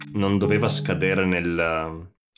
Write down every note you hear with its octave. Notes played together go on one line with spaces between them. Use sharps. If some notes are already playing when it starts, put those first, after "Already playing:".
Already playing: D3 G#3 D4
D3 G3 G#4